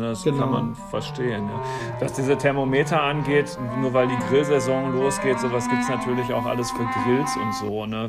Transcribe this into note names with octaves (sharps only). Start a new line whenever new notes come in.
F#3
B3
A#3
G3
D#3
D3
C#3
C3
A#2
B2
A#2
C3
B2
C3
C#3
D#3
D3
C#3
D#3
F3
G#3
A3
C4
B3
F3
F3
G3
G#3
A#3
B3
B3
C4
A3
B3
B3
B3
C4
B3
C4
B3
B3
C4
C4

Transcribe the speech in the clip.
Das genau. kann man verstehen. Ja. Was diese Thermometer angeht, nur weil die Grillsaison losgeht, sowas gibt es natürlich auch alles für Grills und so, ne?